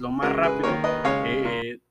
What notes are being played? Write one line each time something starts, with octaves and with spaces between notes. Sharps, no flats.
C#3 G#3 F#4 A#4
G#4 B4
D#3 A#3 A#4 C#5
B4 D#5
C#3 G#3 C#5 F5
A#2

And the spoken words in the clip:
lo más rápido, eh,